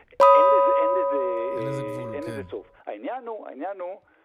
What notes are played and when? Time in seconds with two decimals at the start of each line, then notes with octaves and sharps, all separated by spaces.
0.20 C#5 B5 D#6